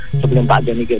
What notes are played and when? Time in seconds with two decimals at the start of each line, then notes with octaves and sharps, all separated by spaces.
0.13 C#3
0.24 C#3
0.34 C#3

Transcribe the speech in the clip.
sebelum Pak Joni G.